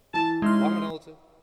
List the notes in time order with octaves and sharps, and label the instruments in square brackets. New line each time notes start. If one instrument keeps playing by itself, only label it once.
[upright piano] E3 [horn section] A5
[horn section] C#3 D#4 C6 [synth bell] G#3 F6 [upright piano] E4